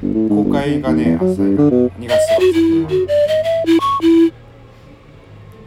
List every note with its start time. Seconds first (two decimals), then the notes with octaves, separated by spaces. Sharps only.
0.02 G1
0.14 A2
0.30 G#2
0.45 G1
0.66 D3
0.86 D#2
1.05 E2
1.21 F#3
1.38 G2
1.58 D3
1.71 B2
2.10 D#5
2.27 E5
2.40 F#4
2.53 E4
2.90 F#4
3.08 D5
3.28 D#5
3.44 E5
3.66 E4
3.80 C#6
4.01 E4